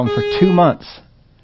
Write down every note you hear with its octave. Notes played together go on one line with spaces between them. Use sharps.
G#4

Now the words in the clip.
And for two months,